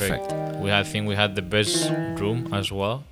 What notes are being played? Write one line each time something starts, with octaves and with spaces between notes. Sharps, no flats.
G3
D#3
F3
E3
D#3
E3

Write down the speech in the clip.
perfect. We had, I think we had the best room as well.